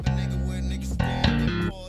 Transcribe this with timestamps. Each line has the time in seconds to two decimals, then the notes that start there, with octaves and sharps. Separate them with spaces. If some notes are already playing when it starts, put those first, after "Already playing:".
0.06 C2
0.99 E1
1.27 A#1 D3 A#3
1.47 G#2 F3